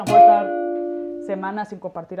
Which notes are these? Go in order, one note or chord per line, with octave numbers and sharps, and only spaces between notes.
D4 F4 G#4